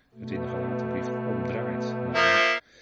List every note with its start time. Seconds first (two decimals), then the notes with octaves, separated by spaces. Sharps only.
0.14 B2 A3
2.15 F3 A#3 E5